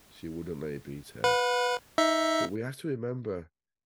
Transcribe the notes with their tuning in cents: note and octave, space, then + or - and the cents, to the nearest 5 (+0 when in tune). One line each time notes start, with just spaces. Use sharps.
B4 +0 F#5 -45
D#4 +20 E5 +0